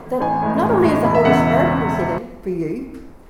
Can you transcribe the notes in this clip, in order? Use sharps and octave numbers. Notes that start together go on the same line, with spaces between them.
A1 G#5
A2 G#3
A1
A2 G#3
E1 B5
E5
E2 C#3 G#3 F#5
E5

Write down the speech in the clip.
That not only is the Holy Spirit interceding for you,